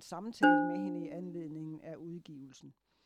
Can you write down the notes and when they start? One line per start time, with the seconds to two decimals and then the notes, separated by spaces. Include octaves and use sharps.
0.43 D4 C5